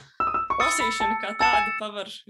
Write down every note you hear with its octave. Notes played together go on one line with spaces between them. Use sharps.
E6
D#6
E6
C#6
D#6 E6 A6 C#7
B5
A5
A5 E6 A6 C#7 E7
G#5